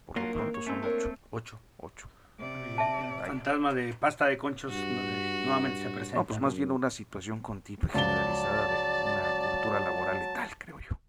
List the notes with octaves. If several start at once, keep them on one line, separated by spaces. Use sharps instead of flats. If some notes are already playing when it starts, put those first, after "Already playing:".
F#3 G3 A#3 D4 F4 A#4
D#3 E3 C4
C#5
A3 C4 C#4 A#5
D4 A#4 C#5
C3 D5
E5 A5
G2 F#4
F#2
C#2 F3 F#3 D5 A5 G7